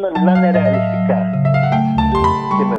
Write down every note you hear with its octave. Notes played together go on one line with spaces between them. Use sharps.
F#3 A5
F5
A2 D#5
D#5
E5
F#3
C#3
E5
F5
F#5
A3 G5
A5
G4 C6
B5
G3 C#6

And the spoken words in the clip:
να μιλάνε και με